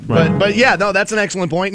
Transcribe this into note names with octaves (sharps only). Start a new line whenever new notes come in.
F#2 C#3 E3 G#3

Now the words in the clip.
Right. But but yeah, no, that's an excellent point.